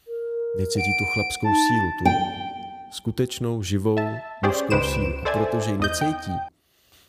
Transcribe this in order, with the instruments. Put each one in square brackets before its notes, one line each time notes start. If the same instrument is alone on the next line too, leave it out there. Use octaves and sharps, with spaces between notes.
[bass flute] A#4
[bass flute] F#5 [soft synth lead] D7
[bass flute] D#4 [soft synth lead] A5
[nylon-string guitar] G5
[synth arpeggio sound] E5 A5
C#4 G4 G#4 C5 D5
C#2 B4 C5 D7 E7
A4 C5 D5 E5 G#5
E2 D#5 G6
G5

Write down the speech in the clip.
necítí tu chlapskou sílu, tu skutečnou, živou mužskou sílu. A protože ji necítí,